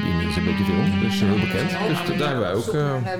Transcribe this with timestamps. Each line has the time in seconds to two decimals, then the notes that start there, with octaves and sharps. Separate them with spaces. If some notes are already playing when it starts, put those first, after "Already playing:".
Already playing: G#3
0.47 G3
1.36 F#3
1.80 F3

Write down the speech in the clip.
Inmiddels een beetje veel. Dus uh, heel bekend. Dus daar hebben wij ook...